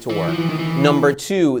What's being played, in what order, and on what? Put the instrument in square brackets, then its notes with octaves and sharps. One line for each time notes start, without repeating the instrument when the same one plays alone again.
[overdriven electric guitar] E3
F3
E3
D#3
E3